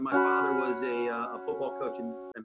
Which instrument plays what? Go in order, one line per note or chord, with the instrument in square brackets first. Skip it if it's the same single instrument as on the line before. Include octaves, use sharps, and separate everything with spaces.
[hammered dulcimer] C#4 F#4 B5